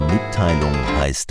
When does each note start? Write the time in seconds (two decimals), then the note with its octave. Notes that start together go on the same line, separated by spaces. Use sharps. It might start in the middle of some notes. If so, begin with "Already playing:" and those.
Already playing: G#2 F3 A#3 E4
0.09 F#4 G#4
0.36 B4
0.48 A#4
0.61 A4
0.74 G#4
0.83 D3 G3 C4 F4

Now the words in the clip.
Mitteilung heißt